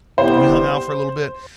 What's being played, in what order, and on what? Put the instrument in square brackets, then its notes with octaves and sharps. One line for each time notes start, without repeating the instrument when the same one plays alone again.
[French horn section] C3 E3 G3 B3 [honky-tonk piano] C5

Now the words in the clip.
We hung out for a little bit,